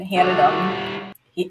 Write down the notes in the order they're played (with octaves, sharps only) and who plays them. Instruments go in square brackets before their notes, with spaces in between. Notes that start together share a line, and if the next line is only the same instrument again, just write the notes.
[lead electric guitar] G3 F4 [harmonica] A3 D4 [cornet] F#4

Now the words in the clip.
handed him he,